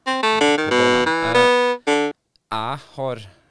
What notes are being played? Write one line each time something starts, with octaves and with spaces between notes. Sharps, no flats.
C4
A3
D3
D#3
B2
E3
B3
D3